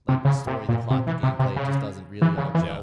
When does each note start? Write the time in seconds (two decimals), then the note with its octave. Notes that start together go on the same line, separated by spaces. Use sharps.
0.09 C3
0.25 C#3
0.47 C3
0.69 A#2
0.90 C3
1.07 E3
1.23 C3
1.39 C3
1.56 C#3
2.22 E3
2.38 C#3
2.55 E3